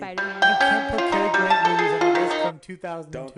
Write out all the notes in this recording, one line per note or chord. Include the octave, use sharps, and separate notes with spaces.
G3
G5
C#4
F4
D#4
G3
A5
A4
G#4
F4
D#3
D#4